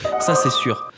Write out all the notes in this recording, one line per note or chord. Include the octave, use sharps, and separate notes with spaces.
D#5
F#5
D#6
C5
D6